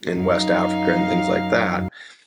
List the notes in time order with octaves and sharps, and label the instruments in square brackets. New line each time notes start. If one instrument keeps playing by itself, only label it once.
[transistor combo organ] F#2 [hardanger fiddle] D#4 F5